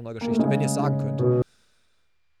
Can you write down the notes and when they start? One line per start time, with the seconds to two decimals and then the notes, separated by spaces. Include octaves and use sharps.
0.21 A#3
0.30 A3
0.39 C#3 G#3
0.79 C#3
1.19 B2